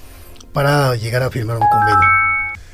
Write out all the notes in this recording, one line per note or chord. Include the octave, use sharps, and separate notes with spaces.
G#5
E6
G6
E6
C#7